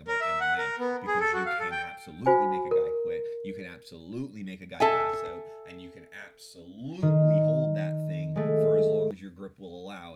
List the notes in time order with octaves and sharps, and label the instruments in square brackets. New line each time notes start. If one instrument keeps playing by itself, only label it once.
[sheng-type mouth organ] A#4
E5
F#5
A#4
B3
G#4
A4
F#4
F5
A4
G5
[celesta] F#4 C5 G#5
A#4
[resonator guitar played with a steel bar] A4 E5 G#5
[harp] D#3
G#3 A3